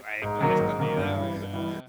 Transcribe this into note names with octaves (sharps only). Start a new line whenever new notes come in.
G#2
D#3 F#3 A#3
G#2
D#3 F#3 A#3
G2
E3 G3
G2
E3 G3